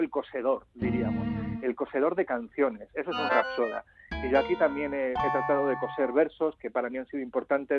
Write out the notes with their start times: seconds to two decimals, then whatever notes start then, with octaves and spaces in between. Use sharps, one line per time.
0.82 D1 G#2 A#3
3.12 G#2 B3 D#6 F6 F#6
3.30 C5 D5 E5 F5 A5
3.42 C4 F#6
3.61 D#5
4.11 D2 E4 G#5
4.35 A#4 B4 F5
5.15 C#3 C4 D5 F#5 A5 C6 C#6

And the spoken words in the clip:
El cosedor, diríamos. El cosedor de canciones. Eso es un rapsoda. Y yo aquí también he, tratado de coser versos que para mí han sido importantes,